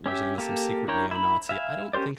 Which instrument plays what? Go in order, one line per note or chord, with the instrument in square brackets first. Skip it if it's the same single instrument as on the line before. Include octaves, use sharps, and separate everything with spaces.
[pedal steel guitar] C#4 G4 E5
A#3 G4 A4
D4 E4 A#4 C#5 G5
E4 B5
E5 F5 G#5
C#4 G4 A#4 C5 D5